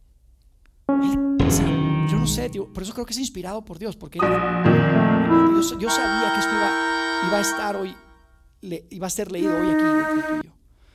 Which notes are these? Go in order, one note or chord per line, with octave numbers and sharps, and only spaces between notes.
C#4
E1 E2 G2 D3 E3 F#3
D#3
B1 G#3
A#1 F#4 D#6
F2 A#2 D#3
A3
E4
E4 A#4 G5 A#5 C#6 G6
D#4